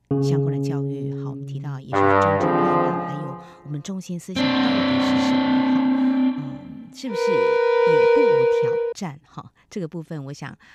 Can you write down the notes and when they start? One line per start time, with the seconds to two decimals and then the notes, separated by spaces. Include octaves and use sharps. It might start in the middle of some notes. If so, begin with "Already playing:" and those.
0.11 C#3
1.93 G2
2.39 C#2 D3 F3 C4 G#4
4.36 C4 D4
7.10 A#4 B4